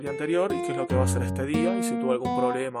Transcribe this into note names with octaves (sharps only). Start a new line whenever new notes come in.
A4
F4
F#2
A#3
B3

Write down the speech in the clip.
día anterior y qué es lo que va a hacer este día y si tuvo algún problema